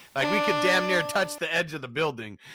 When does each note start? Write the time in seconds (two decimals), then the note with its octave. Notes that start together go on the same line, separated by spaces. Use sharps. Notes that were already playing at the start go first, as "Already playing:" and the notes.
0.20 D4